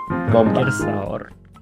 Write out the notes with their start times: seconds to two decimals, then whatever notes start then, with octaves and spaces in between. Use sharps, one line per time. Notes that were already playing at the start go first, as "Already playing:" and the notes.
Already playing: C6
0.10 F3 C4 F4
0.27 A#2
0.45 F3 G#3 C4 D#4
0.62 G#2 F6
0.79 D#3 G#3 F4